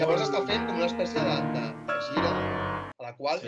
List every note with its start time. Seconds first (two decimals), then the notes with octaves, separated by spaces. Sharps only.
0.09 G4
0.49 E2 A#3
1.15 A#2 D3 D#3 A#3 E4
1.88 D5 C#6 E6 F6 G#6
2.16 G1 F#2 D#4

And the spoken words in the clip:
Llavors està fent com una espècie de, de, de gira a la qual Sí.